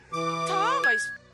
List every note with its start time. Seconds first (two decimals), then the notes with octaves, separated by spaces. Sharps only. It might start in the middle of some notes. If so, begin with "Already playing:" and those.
0.13 E3 D6
0.84 G#6